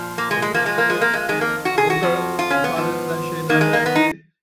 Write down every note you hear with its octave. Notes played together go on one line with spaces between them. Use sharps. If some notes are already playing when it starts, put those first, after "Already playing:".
Already playing: A#2 F3
A#3
G#3
G#3
A#2 F3 A#3
G#3
A#3
G#3
A#3
G#3
F2 D#3 G#3
A#3
F#4
G#4
F#4
F2 F3
F4
C#4
B3
G#2 F3
F#2 D#3 A#3
G#3
A#3
B3
D#4